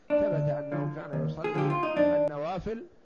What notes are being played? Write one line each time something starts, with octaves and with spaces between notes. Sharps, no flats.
D4
D2
D3 F3
D#2
G#4
D3 F3 G4
F4
D#4
F2 D4